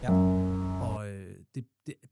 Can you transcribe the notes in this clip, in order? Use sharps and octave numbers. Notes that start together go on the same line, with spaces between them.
F#2